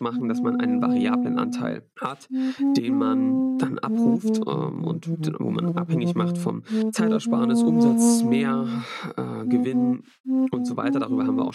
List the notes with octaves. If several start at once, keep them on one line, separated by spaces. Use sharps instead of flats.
B3
A#3
B3
C4
C#4
C4
C#4
C4
A3
A#3
A3
D#3
E3
E3
D#3
F#3
E3
F3
E3
F3
E3
F3
F3
A3
A3
A#3
B3
B3
C4
B3
C#4
C4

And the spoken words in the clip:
machen, dass man einen variablen Anteil hat, den man dann abruft ähm, und wo man abhängig macht vom Zeitersparnis, Umsatz, mehr äh, Gewinn und so weiter. Darüber haben wir auch